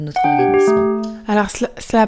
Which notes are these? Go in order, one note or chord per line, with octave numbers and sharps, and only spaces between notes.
F#5
D4 G5
G4
G4
A3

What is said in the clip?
notre organisme. Alors, cela, cela